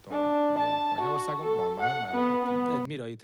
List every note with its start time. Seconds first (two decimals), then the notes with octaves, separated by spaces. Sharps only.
0.11 D4
0.58 A5
1.01 F#4
1.42 A4
1.80 F#5
2.14 B3
2.46 B3